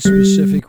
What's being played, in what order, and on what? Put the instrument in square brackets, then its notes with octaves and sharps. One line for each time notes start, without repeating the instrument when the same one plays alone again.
[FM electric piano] G3